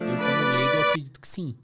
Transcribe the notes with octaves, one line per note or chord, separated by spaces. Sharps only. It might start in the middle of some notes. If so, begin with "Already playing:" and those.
Already playing: F3 A3 D4
B4 D5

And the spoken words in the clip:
Eu, como leigo, acredito que sim.